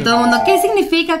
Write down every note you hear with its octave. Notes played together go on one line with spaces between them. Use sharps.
F5 A5
E5 G5
F5